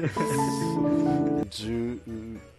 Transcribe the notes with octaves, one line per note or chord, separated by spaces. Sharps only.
A3 B5
C#3
A5
A3
E3
D4
D5
E3
C#3 F#5
A3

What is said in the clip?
そう10